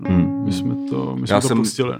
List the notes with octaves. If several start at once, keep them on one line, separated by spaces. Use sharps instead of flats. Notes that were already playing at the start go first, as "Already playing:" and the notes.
C#4